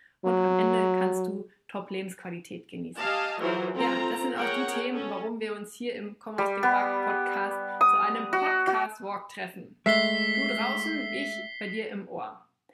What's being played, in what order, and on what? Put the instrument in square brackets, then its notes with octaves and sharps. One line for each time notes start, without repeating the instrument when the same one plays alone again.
[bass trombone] F#3
[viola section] G4 D#5 F5 G#5 A5
E3 F#3 F4 G#4 A#4 C5
C4 F4 A4 A#5
G#4 A#4 C#5 F#5 G5
C#4 A4
[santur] G3
B3
D#6
F#4
F#4
[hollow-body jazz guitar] G#3 A3 [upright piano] E5 [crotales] B6 C7 G7